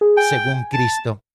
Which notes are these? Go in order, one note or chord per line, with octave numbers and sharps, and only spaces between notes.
G#4
G5 G#5
A5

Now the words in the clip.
según Cristo.